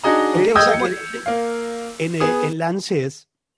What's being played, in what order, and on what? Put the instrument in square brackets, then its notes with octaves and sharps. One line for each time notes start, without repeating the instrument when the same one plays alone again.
[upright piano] D4 D#4 F#4 G#4 D#5 A#5
D#5 G5 D#6 E6 G6 G#6
C#7
A#3 F5
B3 G#4 D#6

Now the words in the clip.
Porque es verdad ¿Cómo que en, eh, en la ANSES